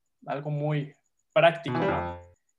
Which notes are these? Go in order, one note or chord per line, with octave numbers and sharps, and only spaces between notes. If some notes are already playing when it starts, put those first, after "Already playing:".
B2
E3
G3
F2